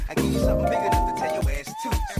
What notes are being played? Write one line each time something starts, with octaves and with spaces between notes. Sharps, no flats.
C2 C3 G3 A#3 G4 A#4
A#4 D5
C5 D#5
D5 F5
F5 A5
F5 A5
D#5 G5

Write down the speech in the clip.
I give you something big enough to tell your ass to.